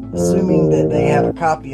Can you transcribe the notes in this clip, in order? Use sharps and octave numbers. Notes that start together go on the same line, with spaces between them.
F2
D#2
A#1